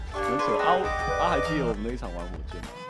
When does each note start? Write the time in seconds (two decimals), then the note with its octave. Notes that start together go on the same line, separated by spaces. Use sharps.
0.14 A#3 B3 D4 G4 C#6
0.39 G#4 B4 C#5 C6
0.59 C4 D#5 F#5
0.85 D#5 D6
1.09 B4 D5
1.45 E3 F5 A#5